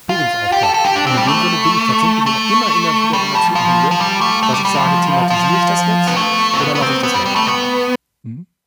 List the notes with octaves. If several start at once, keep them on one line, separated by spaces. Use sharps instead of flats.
F4
G4
A4
A4
G4
D4
C4
G3
A3
A3
G3
F3
F3
F3
G3
A3
A3
G3
G3
F3
F3
B3
A3
C4
B3
B3
C4
B3
G3
G3
A3
B3